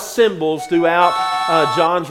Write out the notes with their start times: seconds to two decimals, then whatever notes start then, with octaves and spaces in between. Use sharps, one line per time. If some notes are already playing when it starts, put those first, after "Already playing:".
0.58 F#5
1.02 A5 C#6 E6